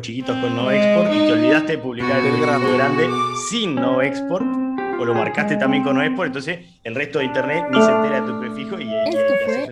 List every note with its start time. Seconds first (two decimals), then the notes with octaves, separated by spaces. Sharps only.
0.23 C4
0.64 G#3
1.10 D#4
2.00 B2 F#4
2.64 G#4 A4
3.09 D6
3.77 C#4
4.40 C4
4.78 G4
4.93 F4
5.16 G#4
5.38 G#3
5.65 C4
7.12 D4
7.73 A3 D6 F6
8.87 E5
9.12 C#5
9.47 C5